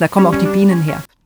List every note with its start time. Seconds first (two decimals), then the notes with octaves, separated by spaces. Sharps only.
0.18 G3 C#4
0.33 C#4
0.45 D4
0.71 C#4
0.88 C#4